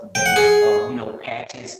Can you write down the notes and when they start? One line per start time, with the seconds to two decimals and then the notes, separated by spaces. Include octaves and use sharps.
0.15 G5
0.26 F#5
0.36 G#4